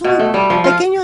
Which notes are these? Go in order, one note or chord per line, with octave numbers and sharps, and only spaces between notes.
B2
A3
G3
F3
F4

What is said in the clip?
un pequeño